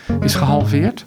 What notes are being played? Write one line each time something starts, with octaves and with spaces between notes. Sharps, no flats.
F#2 C#3 A#3
G#3
F#3
G#3
G#2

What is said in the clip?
is gehalveerd.